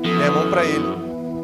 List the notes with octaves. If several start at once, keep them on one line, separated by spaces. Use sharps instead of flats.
F#2 F3 A4 D#6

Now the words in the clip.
dei a mão para ele,